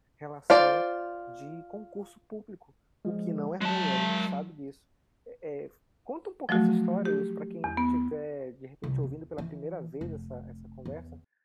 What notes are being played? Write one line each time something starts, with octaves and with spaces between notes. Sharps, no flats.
F4 C5 D5
F3 G#3
F#3 G#3 A5
F3 F#3 A3 F#4
G4
E2
B3
C2
E2
E3
F1
E2